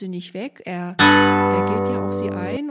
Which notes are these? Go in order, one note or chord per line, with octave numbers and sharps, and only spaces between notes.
G2 B3 A4 F#5 G#5